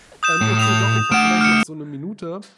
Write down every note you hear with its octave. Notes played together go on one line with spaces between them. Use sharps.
D#6 G6 E7
A2
D#6 E7 F7
A3 F#5 F6 D7 E7
F6 C#7